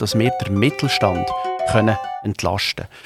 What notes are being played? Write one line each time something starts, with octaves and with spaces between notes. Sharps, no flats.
C5 D5
F#5
D6
D6
G4
F#5
G4 C5
F#5
C6
F#4
F#4 E5
C5
D5 G5
F#5